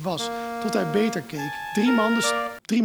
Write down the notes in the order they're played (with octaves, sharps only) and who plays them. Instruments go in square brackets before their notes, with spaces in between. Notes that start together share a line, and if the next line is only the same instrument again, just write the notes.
[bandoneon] A#3
[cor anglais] G#5 [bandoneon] A5
[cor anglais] A#4
[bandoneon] A#3 D5